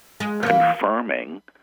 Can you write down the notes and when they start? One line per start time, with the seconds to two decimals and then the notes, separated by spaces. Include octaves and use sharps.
0.20 G#3
0.43 E3 A#3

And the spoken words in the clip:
confirming